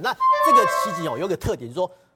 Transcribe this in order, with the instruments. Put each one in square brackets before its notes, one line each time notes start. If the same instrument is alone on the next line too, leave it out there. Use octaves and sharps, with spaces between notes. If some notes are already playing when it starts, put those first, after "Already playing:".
[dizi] C6
D5
C#6
C5
E5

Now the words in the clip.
那这个奇迹哦，有个特点，就是说，